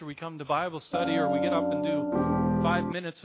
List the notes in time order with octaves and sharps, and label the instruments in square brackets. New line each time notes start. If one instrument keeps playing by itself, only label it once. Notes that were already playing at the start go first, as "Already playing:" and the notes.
[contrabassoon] F#2 [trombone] D4 [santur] F5
[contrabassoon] E1 [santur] F3 G4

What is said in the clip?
or we come to Bible study or we get up and do five minutes